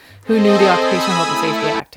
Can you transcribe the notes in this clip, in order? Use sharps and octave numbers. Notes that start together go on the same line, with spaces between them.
C4 G#4 A4 C5 D#5
G#5 B5 D#6 E6
A3 E4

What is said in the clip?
who knew the Occupational Health and Safety Act.